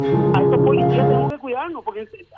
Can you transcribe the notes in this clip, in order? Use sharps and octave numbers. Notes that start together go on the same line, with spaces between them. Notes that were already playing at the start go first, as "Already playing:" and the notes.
Already playing: C#3
F3 G#3
C#3
F3 G#3
C#3 F5
G#3 F5